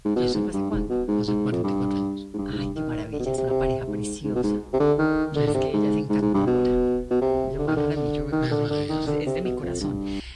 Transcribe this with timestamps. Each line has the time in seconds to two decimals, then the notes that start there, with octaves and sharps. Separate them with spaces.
0.05 G#2
0.16 B2
0.34 G#2
0.53 G2
0.71 G#2
0.89 B2
1.08 G#2
1.28 G#2
1.52 F2
1.64 G2
2.34 G#2
2.38 G2
2.52 G#2
2.58 G2
2.76 D#3
3.12 D3
3.20 B2
3.26 C3
3.38 C3
3.50 C3
3.87 G#2
4.24 G#2
4.35 B2
4.43 G#2
4.73 C3
4.80 D3
4.98 D#3
5.36 D3
5.47 D3
5.54 C3
5.73 G#2
6.09 G#2
6.22 G#2
6.34 G2
6.47 B2
7.11 B2
7.21 C3
7.59 D3
7.68 D#3
7.77 D3
7.96 D3
8.32 D#3
8.51 D3
8.70 D3
8.89 D#3
9.07 D3
9.26 C3
9.45 B2
9.63 F2
9.81 G2